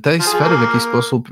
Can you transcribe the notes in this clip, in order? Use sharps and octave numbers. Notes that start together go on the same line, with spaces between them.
F3
G#4
F3
A#3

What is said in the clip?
tej sfery w jakiś sposób,